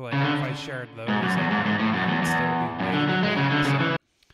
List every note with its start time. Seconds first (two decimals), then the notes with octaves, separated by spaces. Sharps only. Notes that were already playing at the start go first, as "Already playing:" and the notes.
0.13 C#3
0.23 D3
1.08 G#2
1.22 F#2
1.37 E2
1.51 G#2
1.66 G#2
1.79 A2
1.94 F#2
2.08 E2
2.22 E2
2.80 F#2
2.94 D3
3.09 F#3
3.23 G#3
3.37 C#3
3.51 D3
3.65 C#3
3.80 E3